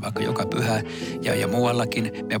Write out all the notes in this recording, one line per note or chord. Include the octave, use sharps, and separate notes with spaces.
A2 A4
B3
E3
E2
C3 F3 G#3 B3
G#2 B4
G#3 B3
G#2
G#3 B3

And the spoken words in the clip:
vaikka joka pyhä ja, ja muuallakin. Me